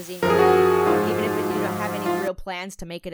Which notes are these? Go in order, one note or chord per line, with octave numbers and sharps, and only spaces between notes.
F#2 F3 A#4
G#4
F#4
G#2 F3 F4
G#2 F3
F4